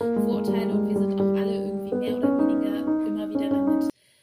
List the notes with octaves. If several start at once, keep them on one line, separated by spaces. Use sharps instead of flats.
A#3
G#3
G#3
G3
G#3
G3
G3
B3
B3
C#4
D#4
D#4
C#4
C#4
D#4